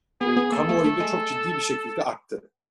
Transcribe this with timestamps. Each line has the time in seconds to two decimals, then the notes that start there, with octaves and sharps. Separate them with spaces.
0.21 B3 G#4
0.36 B3
0.52 A#3 A4
0.69 A3
0.84 A3
1.00 G#3